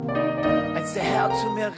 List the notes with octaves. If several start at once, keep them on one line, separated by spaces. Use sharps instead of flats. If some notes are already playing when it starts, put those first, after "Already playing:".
Already playing: C3 D#3 A#3
D5
D#4 D#5
D5
G2 D#3 A#3 D#4 D#5
C3 F3 A3 C4 G4 G5
A#4 A#5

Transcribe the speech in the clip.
als der Herr zu mir